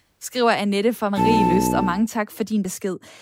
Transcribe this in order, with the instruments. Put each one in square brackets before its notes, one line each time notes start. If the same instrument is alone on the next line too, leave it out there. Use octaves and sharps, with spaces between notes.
[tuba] B1 [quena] A5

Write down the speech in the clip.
skriver Annette fra Marie Lyst, og mange tak for din besked.